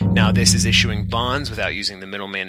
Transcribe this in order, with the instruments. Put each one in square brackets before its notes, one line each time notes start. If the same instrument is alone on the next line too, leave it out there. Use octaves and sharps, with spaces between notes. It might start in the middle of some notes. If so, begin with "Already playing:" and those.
[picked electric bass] D1 A1 G#2 F#3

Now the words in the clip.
Now this is issuing bonds without using the middleman